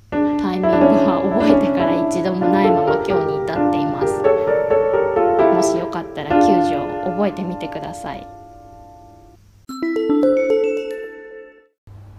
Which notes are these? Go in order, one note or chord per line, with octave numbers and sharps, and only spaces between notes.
D4
E4
D4
C#4
E4
D4
C#4
E4
D4
D4 F4
F4 A4
G4 A#4
G4 A#4
D4 F4
G4 A#4
A4 C#5
A#4 D5
A4 C#5
G4 A#4
F4 A4
E4 G4
D4 F4